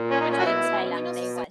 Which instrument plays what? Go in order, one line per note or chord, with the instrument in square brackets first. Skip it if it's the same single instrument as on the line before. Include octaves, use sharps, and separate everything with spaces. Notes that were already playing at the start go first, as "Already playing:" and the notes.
Already playing: [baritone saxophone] A#2
[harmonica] C#4
D#4
C#4
F#4
[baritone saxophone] B2 [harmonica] E4